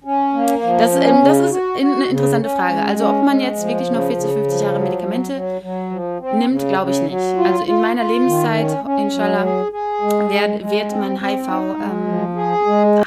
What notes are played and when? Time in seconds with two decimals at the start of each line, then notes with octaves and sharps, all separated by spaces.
0.04 C#4
0.34 A#3
0.63 F3
0.93 C#4
1.21 C#3
1.51 F#4
1.81 F#4
2.09 C#3
2.39 C#4
2.69 G#3
2.98 C#4
3.27 G#3
3.56 F3
3.85 C#3
4.15 C#3
4.45 F3
4.74 F#3
5.03 F#3
5.32 F#3
5.61 F#3
5.91 F3
6.20 C4
6.50 C#3
6.79 C#3
7.08 F#3
7.37 F4
7.67 F4
7.96 F4
8.26 D#3
8.55 C#4
8.84 C#4
9.14 F#3
9.43 G#4
9.72 G#4
10.01 G#3
10.30 G#3
10.60 G#3
10.89 C4
11.19 C4
11.48 D#4
11.77 G#3
12.06 F3
12.36 G#4
12.66 G#3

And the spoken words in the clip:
Das, ähm, das ist eine interessante Frage. Also ob man jetzt wirklich noch 40, 50 Jahre Medikamente nimmt, glaube ich nicht. Also in meiner Lebenszeit, inshallah, wird, wird mein HIV ähm,